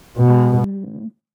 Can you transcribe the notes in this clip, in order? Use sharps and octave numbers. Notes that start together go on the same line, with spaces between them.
B2